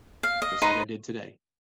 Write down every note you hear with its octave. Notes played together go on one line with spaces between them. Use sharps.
F5
D#5
D#4 B4 A#5 C6